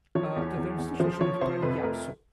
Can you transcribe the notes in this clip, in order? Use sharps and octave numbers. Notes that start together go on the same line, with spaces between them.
F3 C#5
E2
E2
E2
F3 C5
F3 C#5
C3 C5
F2 B4
A3 A#4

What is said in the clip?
а ты когда-нибудь слышал что-нибудь про Яксу?